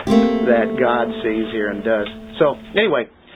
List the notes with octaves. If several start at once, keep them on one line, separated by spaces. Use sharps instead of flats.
A3 A#3 C4 G4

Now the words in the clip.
that God sees here and does. So anyway,